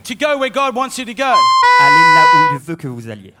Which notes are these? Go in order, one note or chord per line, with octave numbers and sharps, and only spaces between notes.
C6
B4